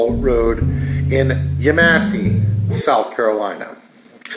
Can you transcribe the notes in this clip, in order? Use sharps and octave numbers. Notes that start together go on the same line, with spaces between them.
D1 A#1 A#2 A#3
F2 C#3 B3 C4
F#3 G#3 A#3
G#2 B2 F3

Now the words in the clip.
Road in Yemassee, South Carolina.